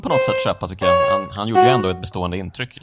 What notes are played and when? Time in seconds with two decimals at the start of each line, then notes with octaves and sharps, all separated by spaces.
0.10 C5
0.82 C#5
1.55 F#4